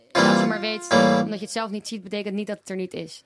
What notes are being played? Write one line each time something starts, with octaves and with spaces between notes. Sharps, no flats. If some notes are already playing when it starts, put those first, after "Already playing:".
C3 E3 G3 A#3 F4
A2 E3 G3 A#3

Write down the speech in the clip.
als je maar weet, omdat je het zelf niet ziet, betekent niet dat het er niet is.